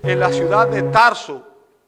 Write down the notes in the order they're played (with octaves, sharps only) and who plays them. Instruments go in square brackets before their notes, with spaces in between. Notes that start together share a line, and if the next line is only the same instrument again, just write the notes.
[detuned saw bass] C#3 [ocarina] B4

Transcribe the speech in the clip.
en la ciudad de Tarso,